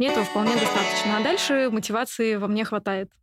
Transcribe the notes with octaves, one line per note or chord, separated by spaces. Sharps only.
D4 F#4
B3 D4
A3 C#4
G#3 B3
F#3 A3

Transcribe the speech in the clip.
Мне этого вполне достаточно. А дальше мотивации во мне хватает.